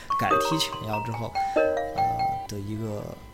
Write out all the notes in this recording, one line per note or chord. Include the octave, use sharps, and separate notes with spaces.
C#6
D#4 G4 A#4 C#5 D#6
A#5
C6
C6
A#5
G#5
G5
D#4 A#4 C#5 D#5
F5
G5
G5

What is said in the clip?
改踢前腰之后，呃的一个